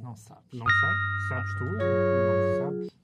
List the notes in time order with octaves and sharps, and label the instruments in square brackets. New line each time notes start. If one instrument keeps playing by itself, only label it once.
[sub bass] G2 [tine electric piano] D#6 F6 A#6
[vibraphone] F#3 F4 G#4 [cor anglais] C#5